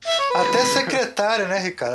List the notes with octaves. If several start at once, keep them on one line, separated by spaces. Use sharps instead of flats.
E5
C#5
B4